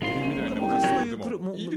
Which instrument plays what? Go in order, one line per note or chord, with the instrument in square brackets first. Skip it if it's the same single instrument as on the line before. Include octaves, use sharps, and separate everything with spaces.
[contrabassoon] G#1 [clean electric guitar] G#3 F4 C6
[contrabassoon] A#1 [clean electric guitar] C#4
[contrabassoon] C2 [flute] G5
[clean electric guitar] F#3 C#5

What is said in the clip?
僕も見てないんで僕はわかんないですけど昔そういうプロもいいね。